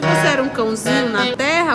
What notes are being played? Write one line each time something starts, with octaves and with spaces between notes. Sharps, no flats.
D#3 F#3
E3 G#3
B3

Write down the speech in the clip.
você era um cãozinho na terra,